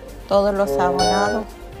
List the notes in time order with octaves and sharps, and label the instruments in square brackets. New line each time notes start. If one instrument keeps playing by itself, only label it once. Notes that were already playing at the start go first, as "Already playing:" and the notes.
[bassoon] C#3
[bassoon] G#2 [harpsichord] F#5